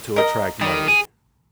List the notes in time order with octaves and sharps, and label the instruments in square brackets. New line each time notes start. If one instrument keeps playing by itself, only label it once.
[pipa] A#4 D#5
[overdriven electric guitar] D#3 [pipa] G3
[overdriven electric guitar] G#4